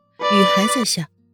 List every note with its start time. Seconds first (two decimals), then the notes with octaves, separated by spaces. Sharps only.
0.21 B4 D5